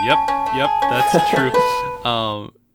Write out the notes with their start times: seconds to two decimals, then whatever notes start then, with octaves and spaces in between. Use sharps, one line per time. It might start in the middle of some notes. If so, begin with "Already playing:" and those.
Already playing: A5
0.10 C#4
0.28 C#4
0.46 A3
0.64 G#4
0.82 C#4
1.00 G#4
1.18 G#4
1.36 A3
1.54 B4